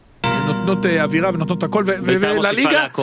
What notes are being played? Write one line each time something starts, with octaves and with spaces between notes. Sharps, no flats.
B2 G3 F4 A#4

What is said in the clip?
נותנות אה, אווירה ונותנות הכל, ו- ולליגה-.